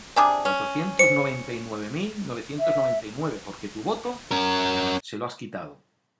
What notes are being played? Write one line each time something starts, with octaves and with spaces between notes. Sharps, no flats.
C3 D4 G#4 G#5 A#5 D6
C#4
C5 C#7
E5
C#4 A#4